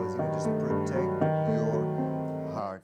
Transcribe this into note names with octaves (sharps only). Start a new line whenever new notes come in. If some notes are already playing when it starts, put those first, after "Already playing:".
Already playing: G2 F#3
D#3
A3
G2
F#3
D#3
A3
F#3
C4